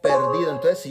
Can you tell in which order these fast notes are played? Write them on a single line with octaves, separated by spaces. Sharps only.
C#5 G#4 C5